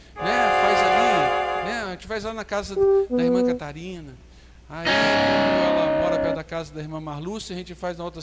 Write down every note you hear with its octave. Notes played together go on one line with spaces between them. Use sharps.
F#4 G#4 C5 D5 F5 F#5
G4
B3
C#4 D#4